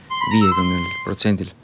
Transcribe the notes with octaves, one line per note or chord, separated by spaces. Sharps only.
C6
B5
A#5
E6
C6